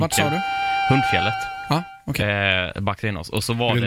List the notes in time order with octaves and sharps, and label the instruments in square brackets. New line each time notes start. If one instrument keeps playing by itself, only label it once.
[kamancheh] G5 F6